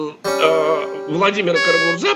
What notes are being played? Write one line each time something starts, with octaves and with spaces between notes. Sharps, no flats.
G3 C#4
C#5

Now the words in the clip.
Владимира Карамурза